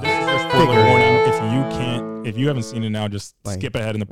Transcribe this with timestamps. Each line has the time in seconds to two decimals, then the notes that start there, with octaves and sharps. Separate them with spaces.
0.05 E3 A4
0.28 C5
0.50 E3 B4
0.72 A4
0.95 E3
1.38 A2
1.84 A2
2.28 A2